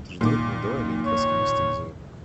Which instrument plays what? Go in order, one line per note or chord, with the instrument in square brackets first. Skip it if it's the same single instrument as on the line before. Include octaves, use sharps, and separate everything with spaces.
[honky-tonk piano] A#2 D#3 D6
[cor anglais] C#5